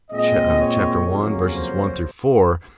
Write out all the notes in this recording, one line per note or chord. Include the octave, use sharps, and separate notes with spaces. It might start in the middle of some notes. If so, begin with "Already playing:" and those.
A#2 G#3 C4 D#5
C#5
F2 C#3 F#3 A#3 C#4 C#5
C5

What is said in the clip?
ch- uh, chapter 1, verses 1 through 4,